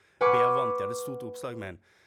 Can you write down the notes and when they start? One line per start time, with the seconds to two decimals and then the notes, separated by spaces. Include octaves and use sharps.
0.21 B4 F#5 G#5 C#6 D6 F6